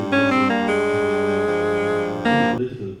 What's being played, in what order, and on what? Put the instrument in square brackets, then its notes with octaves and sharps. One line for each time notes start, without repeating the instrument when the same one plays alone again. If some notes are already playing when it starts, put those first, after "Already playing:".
Already playing: [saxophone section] G2 G3
C#4
C4
A#3
G#3
G2 F3
A#3